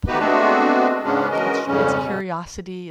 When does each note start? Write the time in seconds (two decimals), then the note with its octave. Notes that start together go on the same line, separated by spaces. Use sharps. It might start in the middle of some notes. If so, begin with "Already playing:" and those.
0.07 A3 B3 D#4 F#4 G4 B4
0.19 G#3 A3 B3 C4 D4 F#4
1.04 G#2 C#3 G#3 B3 C#4 D4
1.31 E3 G#3 C#4 F#4 A#4 D#5
1.66 F2 G#2 C#3 G3 C#4
2.00 B2